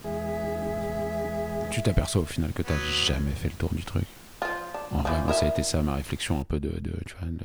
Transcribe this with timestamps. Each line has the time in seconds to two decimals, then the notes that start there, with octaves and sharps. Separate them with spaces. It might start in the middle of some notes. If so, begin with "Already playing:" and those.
0.04 E2 G#3 G#4 E5
2.64 F#3 B3
4.42 F3 F4
4.74 D4
5.05 E3 F3
5.28 E4 A#4 E5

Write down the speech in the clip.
tu t'aperçois au final que tu n'as jamais fait le tour du truc. En vrai, moi, ça a été ça ma réflexion un peu de,